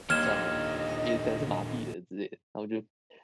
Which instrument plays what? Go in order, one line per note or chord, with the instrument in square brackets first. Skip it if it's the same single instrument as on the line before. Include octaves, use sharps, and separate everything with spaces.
[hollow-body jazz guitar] D#2 [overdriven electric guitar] A#2 D3 [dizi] D#5 [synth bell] F6 G#6 E7